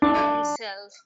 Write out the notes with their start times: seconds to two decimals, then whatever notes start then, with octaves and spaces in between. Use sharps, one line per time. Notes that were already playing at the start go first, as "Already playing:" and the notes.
0.02 D4